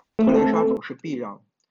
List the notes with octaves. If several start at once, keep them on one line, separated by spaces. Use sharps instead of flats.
A3
C4
A4